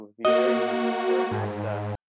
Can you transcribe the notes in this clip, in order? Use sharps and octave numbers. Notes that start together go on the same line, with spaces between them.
A#3 F#4 D#5
G#2